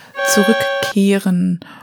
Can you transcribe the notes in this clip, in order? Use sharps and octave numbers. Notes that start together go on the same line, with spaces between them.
C#5 G5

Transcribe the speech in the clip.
zurückkehren